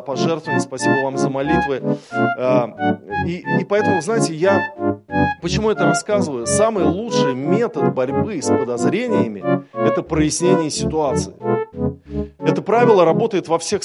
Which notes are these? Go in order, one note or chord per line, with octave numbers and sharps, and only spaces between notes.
C#3 F#3 A3 F4
B2 F#3 C#4 F4 A5
B2 G#3 D4 F4 A5
D3 G#3 C#4 F4
D2 D3 F#3 B3 F4 G#5
D3 G#3 B3 D4
B2 A3 C#4 F4 F5
C#3 G#3 D4
G#2 F#3 A3 D4 F#5
F2 C#3 F#3 G#5
C#3 F3 G#3 B3 A5
G#2 F3 B3 D4 G#5
D3 G#3 C#4 F4
G#2 G#3 C#4 F4 A5
G#2 G#3 D4 F4
F2 C#3 F#3 B3 D4 G#5
D2 C#3 F#3
D3 F3 G#3 D4 F5
G#2 F#3 B3
F#2 C#3 G#3 D5
F2 F3 G#3 C#4 F4
D3 G#3 B3 B4
C#3 F#3 C#4 F4
C#3 F#3 B3 F4 G#4
F#2 D3 G#3 C#4 G#4
G#2 G#3 B3 D4 F4 A4
B2 F#3 B3 F4
A2 F#3 A3 D4 B4
C#3 F#3 C#4 F4 D5
B2 A3 F4 C#5
D2 D3 F3
D3 F#3 B3 D4 F4 B4
D2 C#3 F3 A3
F2 D3 F#3 A4
B2 G#3 B3 F4 A4
F2 C#3 G#3 B3
D2 D3 G#3
D3 F#3 C#4 A4
C#3 F3 G#3 B3 B4
C#3 F3 G#3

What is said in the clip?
пожертвование, спасибо вам за молитвы. А, и, и поэтому, знаете, я почему это рассказываю? Самый лучший метод борьбы с подозрениями– это прояснение ситуации. Это правило работает во всех